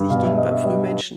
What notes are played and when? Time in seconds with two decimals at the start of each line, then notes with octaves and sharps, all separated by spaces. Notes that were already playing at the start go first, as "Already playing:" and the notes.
Already playing: G2 G3
0.10 B2 F5
0.24 E5
0.37 G3 D#5
0.51 E5
0.64 G3 D#5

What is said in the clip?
nicht ging, beim Frühmenschen,